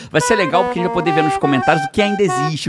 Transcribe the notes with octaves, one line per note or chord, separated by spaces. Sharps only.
B4
C5
B3
A#3
G4
F#4
G5
G5
F#4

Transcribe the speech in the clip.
Vai ser legal porque a gente vai poder ver nos comentários o que ainda existe,